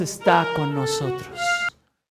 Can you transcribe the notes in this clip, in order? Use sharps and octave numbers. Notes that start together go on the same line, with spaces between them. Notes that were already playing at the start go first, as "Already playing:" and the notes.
A#4
A4
F#4
F5